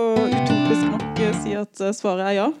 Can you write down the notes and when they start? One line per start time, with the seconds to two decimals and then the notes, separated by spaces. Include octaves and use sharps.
0.16 B3
0.32 C3
0.50 D4
0.65 F3
0.83 D2
1.00 D2
1.16 F3
1.33 D2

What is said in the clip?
utopisk nok eh, si at eh, svaret er ja.